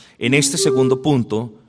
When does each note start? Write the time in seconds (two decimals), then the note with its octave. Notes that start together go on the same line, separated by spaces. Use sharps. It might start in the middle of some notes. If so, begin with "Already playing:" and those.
0.24 C#4
0.56 G4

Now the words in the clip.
En este segundo punto,